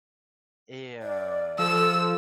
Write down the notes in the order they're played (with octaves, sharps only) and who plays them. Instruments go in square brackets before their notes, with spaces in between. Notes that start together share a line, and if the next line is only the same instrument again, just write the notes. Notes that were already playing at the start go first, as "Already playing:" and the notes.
[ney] D5
[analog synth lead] F3 [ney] A4 [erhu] E6